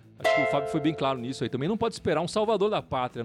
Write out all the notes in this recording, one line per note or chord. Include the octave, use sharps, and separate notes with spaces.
A4 C5 E5 F5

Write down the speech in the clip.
Acho que o Fábio foi bem claro nisso aí também. Não pode esperar um salvador da pátria.